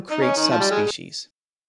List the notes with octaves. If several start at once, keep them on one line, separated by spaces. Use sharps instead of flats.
D#4
C#4
D#3
F3
G3
G#3